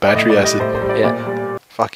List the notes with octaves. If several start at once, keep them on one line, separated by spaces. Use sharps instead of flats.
D5
A2 D#5
D5
G3
D#5
A2 C5
C5
G3
D5
A#2 D5
G3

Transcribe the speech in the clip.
battery acid. Yeah. Fuck,